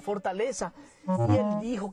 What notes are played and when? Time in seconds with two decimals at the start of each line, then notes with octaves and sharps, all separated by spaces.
1.08 F#3
1.18 A#2
1.27 G#2
1.37 G#3